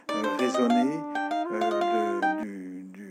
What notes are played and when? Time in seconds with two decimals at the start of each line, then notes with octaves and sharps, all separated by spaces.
0.08 D#4 D5
0.24 D4 C5
0.39 C4 D5
0.54 D#5
0.69 D4 F5
1.15 G5
1.30 D#4 F5
1.46 F4
1.61 F5
1.71 D#5
1.81 F5
2.22 D#4 G5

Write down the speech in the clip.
euh, raisonnée du,